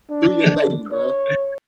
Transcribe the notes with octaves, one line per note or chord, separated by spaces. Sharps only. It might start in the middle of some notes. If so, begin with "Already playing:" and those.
D4
C#5